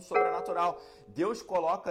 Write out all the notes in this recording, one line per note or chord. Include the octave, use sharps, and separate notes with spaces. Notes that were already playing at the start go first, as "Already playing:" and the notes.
G#4 A#4 C#5 F#5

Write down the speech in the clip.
sobrenatural. Deus coloca